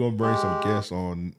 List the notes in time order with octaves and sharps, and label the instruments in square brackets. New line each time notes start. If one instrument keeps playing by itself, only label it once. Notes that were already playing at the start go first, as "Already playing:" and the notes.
[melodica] G#3 G4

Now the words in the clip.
gonna bring some guests on